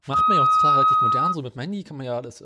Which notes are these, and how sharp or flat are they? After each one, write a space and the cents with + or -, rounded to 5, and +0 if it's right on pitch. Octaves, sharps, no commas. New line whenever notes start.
D#6 +25